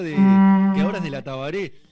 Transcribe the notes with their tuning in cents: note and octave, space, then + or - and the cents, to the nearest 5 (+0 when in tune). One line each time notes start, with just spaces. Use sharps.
G3 -20